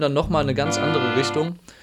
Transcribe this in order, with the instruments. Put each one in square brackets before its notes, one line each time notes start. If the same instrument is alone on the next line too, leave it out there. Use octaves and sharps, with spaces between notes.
[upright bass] G#2
[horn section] B3 D4 [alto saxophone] F4